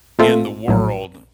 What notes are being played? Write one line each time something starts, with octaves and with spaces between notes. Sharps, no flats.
A#2 A3 C4 F4 A4
A#1 A2 F#3